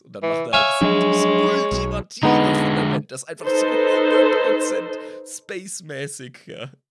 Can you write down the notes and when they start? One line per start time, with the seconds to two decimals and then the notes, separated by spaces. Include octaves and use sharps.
0.23 E3
0.53 C#5 E5 F5 G#5
0.82 F3 F#3 G#3 D4
1.72 B1
2.23 D3 G#3 B3 D#4
3.43 D#4 A4 B4 C5